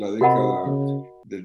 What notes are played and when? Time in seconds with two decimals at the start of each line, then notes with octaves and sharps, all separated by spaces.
0.21 C3 F#4 A#4 D#5 F#5 B5
0.66 C#3